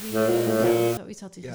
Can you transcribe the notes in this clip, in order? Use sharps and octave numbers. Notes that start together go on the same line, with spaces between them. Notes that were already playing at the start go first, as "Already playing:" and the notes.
A2
A#2
A2
A#2